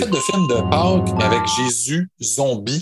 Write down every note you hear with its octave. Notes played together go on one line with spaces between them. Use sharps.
C6 F7
F2 G#2 F#3
A5 D6 F6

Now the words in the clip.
fait de film de Pâques, mais avec Jésus zombie.